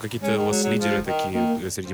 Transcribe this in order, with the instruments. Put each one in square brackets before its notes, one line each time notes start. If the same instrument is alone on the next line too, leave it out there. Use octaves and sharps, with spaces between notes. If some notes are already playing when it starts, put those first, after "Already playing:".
[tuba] G#3 [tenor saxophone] C#4
[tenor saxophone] D#3
F#3
F#3
F3
D#3
[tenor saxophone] D#3 [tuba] A#3